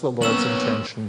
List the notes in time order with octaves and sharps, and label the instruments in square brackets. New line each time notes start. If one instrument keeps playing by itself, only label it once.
[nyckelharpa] A#3 C#4 [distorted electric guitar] B3 C#5 [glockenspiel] E6 E7 F#7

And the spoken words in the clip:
the Lord's intention